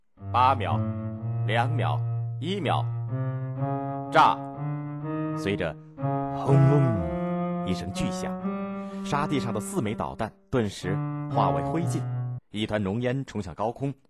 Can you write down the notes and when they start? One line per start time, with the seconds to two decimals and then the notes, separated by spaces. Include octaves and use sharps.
0.18 G2
0.67 A2
1.15 A#2
2.61 A#2
3.09 C3
3.57 C#3
4.06 C#3
4.55 D3
5.02 D#3
5.99 C#3
6.47 E3
6.95 F3
7.92 F#3
8.41 G3
8.89 G3
10.83 D3
11.31 C#3
11.80 B2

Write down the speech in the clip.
八秒、两秒、一秒，炸！随着轰隆一声巨响，沙地上的四枚导弹顿时化为灰烬，一团浓烟冲向高空，